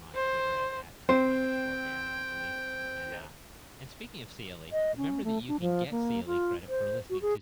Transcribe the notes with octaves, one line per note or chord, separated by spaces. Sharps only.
C5
C4 C5 G5
D#5
C#4
A3
D4
F3
A#3
F4
C5
F#4
G#4